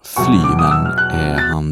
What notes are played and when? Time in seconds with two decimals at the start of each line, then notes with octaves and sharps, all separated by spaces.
0.16 E2 B2 F#3 C#6
0.44 D6
0.59 D#6
0.71 E6
0.85 F6
0.98 F#6
1.38 A6